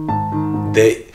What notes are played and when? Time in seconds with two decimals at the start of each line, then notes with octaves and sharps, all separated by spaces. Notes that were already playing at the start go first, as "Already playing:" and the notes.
Already playing: D#3
0.09 G#2 A5
0.32 D#3
0.54 G#2